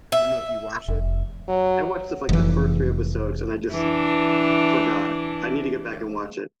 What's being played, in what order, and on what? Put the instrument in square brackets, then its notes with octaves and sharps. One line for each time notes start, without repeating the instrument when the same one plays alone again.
[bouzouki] E5
[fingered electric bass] F1
[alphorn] F#3
[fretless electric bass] F1 E3
[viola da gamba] E3 D4